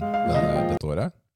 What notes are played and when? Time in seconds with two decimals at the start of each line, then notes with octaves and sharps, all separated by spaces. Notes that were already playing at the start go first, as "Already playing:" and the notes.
Already playing: G#3 F5
0.14 F5
0.24 A#2
0.34 D#5
0.55 F3 G5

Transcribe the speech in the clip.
denne, dette året?